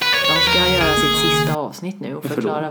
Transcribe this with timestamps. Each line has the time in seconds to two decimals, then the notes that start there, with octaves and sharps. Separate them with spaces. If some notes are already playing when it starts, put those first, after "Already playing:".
0.02 B4
0.13 D#2 C#5
0.25 C#5
0.30 D#2
0.36 B4
0.47 F3 A#4
0.64 C#3
0.81 G#1 G#4
0.97 A#3
1.14 D#3